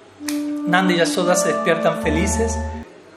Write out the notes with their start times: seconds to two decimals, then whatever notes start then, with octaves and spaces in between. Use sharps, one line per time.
0.19 D4
1.24 A3 D5
2.03 D#2 A5